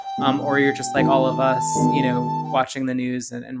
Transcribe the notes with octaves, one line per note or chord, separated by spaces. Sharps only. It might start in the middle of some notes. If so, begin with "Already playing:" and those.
Already playing: G5
B2 G#3 B3 D4 G4
D#3 G#3 B3 D#4 F#4 A5
D#3 G#3 B3 D#4 F#4
G5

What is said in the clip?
um, or you're just like all of us, you know, watching the news and, and